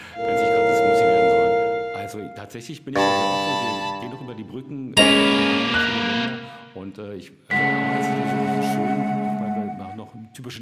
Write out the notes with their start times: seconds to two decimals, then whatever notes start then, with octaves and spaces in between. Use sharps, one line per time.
0.16 B1 A2 A#4 F5
2.96 G2 A5 B5
4.97 G#3 A#3 C#4 B4 A#5
5.74 F#6
7.51 C#3 G#3 A3 F#5 B6